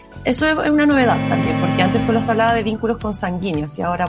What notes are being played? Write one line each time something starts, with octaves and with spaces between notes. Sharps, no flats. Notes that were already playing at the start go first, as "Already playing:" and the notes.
A2 D#3 C4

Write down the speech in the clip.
Eso es una novedad también, porque antes solo se hablaba de vínculos consanguíneos y ahora